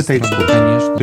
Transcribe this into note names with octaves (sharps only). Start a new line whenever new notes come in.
E5
B4
A#4
D4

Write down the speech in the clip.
это экскурсия. Конечно. То